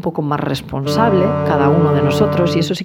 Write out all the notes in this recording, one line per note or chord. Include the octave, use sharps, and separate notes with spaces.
F#2 D3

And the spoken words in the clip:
poco más responsable, cada uno de nosotros, y eso sí